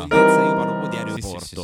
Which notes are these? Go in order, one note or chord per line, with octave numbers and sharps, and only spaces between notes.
E3 G3 C4 D#4 A#4